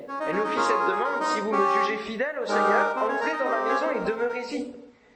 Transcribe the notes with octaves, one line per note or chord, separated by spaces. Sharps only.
C#4 C#5
D#4 D#5
C#4 C#5
D#4 D#5
C#4 F4 G#4 A#4
C#4 C#5
A#4
G#4
A#4
D#4 D#5
C#4 G4
G#3 D#4 G4 A#4
C4 C5
C#4 C#5
A#4 A#5
D#4 D#5
C4 D#4 G4 D#5
C#4 C#5
C4 C5
A#4
C4 C5
A#4
A#4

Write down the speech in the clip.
elle nous fit cette demande, si vous me jugez fidèle au Seigneur, entrez dans ma maison et demeurez-y.